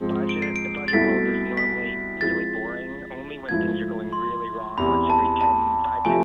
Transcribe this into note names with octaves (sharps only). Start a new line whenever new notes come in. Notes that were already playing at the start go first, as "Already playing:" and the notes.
Already playing: G#2 F3 G#3 C4
D7
C7
D7
A6
C2 B2 A3 E4 A4 B6
B6
F3 G#3 C4 E4 A6
G#2 F3 A3 E4 G#6
C6
E2 C3 E3 B5
A5
A5
C3 F3 A3 G#5